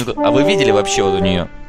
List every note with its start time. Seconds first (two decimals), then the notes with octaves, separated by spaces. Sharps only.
0.17 D4
0.43 G3
0.68 G4
0.96 G4
1.21 G3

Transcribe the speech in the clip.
не- А вы видели вообще вот у нее?